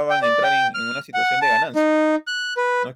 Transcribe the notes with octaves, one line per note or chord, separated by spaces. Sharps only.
G5
D5
G5
F6
F#5
A5
D#4
F#6
B4